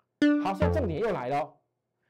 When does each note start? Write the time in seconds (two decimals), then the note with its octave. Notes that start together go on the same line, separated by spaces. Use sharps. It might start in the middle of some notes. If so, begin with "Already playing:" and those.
0.22 D4
0.62 F2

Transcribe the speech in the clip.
好，现在重点又来了，